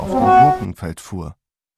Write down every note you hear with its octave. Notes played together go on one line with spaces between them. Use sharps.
G3
F#3
C4
A#3
F#4